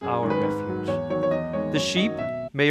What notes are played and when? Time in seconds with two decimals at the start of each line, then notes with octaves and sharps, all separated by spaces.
0.01 F#2 G#4
0.23 D#3 G#3
0.30 B4
0.44 G#2
0.66 D#3 F#3
0.88 E2 C#5
1.10 D#3 F#3 C#5
1.23 C#5
1.31 E2 D#5
1.53 D#3 G#3 C#5
1.75 F#2 C#5
1.96 D#3 F#3 D#5
2.19 B2 E5